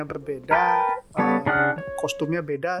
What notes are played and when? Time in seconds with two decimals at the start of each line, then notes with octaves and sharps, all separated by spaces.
0.51 A#4 B4 C#5 G5 A5
1.18 G3 B3 A4 C#5
1.46 C#3 D4 G#4 F#5 F6
1.78 C#5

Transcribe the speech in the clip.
berbeda, eh, kostumnya beda,